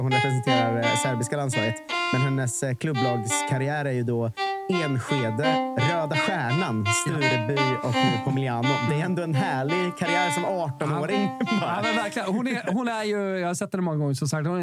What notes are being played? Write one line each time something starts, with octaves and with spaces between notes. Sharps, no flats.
G#4
C4
D4
D#4
F4
G4
D4
G4
F4
D4
C4
D4
D#4
F4
F4
D#4
D4
C4
D4
C4
D4
D4
C4
F4
D#4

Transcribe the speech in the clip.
hon representerar serbiska landslaget. Men hennes klubblagskarriär är ju då Enskede, Röda Stjärnan, Stureby och nu på Milano. Det är ändå en härlig karriär som 18-åring. Ja, ja, verkligen. Hon är, hon är ju, jag har sett henne många gånger, som sagt, hon är